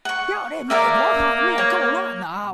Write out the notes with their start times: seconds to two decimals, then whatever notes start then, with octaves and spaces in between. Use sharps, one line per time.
0.05 F#5 C#6
0.70 A#3 A#4 D5 E5
1.58 C#5